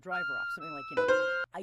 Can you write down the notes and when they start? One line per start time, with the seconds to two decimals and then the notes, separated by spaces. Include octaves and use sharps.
0.11 F6
0.60 E6
0.97 B4
1.08 C5 F6